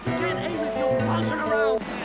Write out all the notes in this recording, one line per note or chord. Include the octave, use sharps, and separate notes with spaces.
B2 E3
F#3
G3
G3
A3
C4
B2
A2 B3
B3
A3